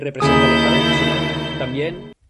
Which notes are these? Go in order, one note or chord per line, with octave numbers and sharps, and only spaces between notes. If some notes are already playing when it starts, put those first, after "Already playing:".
D#2 C#3 E4 G#4 D#6 G6